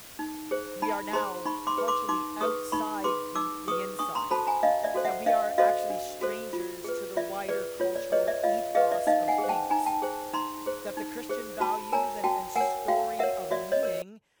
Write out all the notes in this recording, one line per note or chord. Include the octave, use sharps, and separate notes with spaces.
D#4
G#4 C5
D#4 A5 B5
G#4 C5 A#5 C6
D#4 B5 C#6
C6 D6
G#4 B4
C6 D6
D#4 C6 D6
G#4 B4 C#6 D#6
D#4 B5 C#6
G#4 B4 C6 D6
D#4 D6 E6
G#4 B4 C#6 D#6
D4 C#6 D#6
A#5 C6
F#4 A4 C5 A5 B5
G#5 A#5
D4 D#5 F5
D5 E5
F#4 A4 C5
E5 F#5
D4 D#5 F5
F#4 A4 C5 D#5 F5
D4
F#4 A4 C5
F4
G#4 B4
F4 D5 E5
G#4 B4 D5
F4 C#5
D5
G#4 B4 C#5 D#5
D5 E5
F4 D#5 F5
G#4 B4 D#5 F5
D5 E5
D#4 D#5 F5
F#5 G#5
G#4
C5
G5 A5
D#4 G#5 A#5
G5 A5
G#4 C5
D#4 A#5 C6
G#4 C5
D#4
G#4 C5
F#4 A5 B5
A#4 C#5 G#5 A#5
F#4 G5 A5
A#4 C#5 F#5 G#5
F#4 F5 G5
A#4 C#5 E5 F#5
F#4 D5 E5
C#5 D#5
A#4 C#5